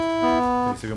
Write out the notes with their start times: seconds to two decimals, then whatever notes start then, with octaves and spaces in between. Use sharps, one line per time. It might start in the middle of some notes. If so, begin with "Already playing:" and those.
Already playing: E4
0.22 B3